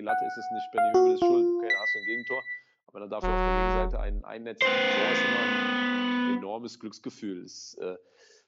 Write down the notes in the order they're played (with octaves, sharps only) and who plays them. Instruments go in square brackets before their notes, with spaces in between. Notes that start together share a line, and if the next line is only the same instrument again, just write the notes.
[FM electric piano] F#5
F5
F#4
F4
B6
[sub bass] D#1 [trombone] F#3
[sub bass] E1
[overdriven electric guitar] B3 C5